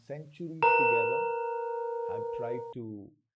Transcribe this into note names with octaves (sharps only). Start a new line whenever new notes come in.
A#4 B4 A#5